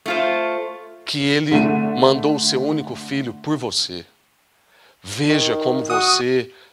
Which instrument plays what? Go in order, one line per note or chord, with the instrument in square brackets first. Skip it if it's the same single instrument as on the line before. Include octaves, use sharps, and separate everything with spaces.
[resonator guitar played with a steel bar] A3 F4 C5
[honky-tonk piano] D3 A3 D#7
[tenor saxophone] D#3
[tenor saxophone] F#4 [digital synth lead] D#6